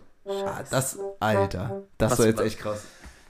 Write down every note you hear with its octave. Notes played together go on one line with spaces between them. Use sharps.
G3
G3
G3
G3